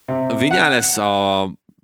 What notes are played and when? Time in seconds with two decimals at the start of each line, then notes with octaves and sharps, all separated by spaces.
0.08 C3
0.51 F#5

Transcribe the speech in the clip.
Vinyales a